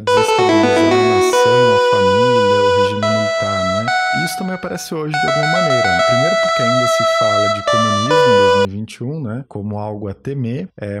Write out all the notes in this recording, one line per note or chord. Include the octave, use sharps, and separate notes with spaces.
B4
A4
A4
F#4
E4
B3
E4
F#4
B4
E5
F#5
F#5
E5
F#5
E5
E5
F#5
E5
D5
B4